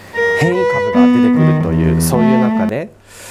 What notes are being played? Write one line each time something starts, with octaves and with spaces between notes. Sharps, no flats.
A#4
B4
B3
D#3
E2
A3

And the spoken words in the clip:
変異株が出てくるというそういう中で